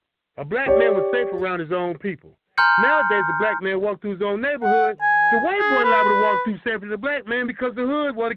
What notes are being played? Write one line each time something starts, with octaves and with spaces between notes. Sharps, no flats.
G4 C#5 D5
G#5 A#5 C6 F6 G6 C#7
F#5
G#5
G#4
B4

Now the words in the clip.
A black man was safe around his own people. Nowadays, a black man walk through his own neighborhood. The white boy liable to walk through than the black man because the hood want